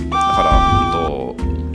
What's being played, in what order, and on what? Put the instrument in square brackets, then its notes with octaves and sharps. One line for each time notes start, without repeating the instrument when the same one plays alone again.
[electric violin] G5 D6